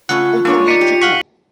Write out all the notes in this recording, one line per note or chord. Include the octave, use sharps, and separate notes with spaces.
C#3 A3 C#4 F4 F#5
G#3 A#3 D4 C#5
D#4 D5 B6 C#7 D#7
G4
F5 F#5 C#6 B6 F#7 G7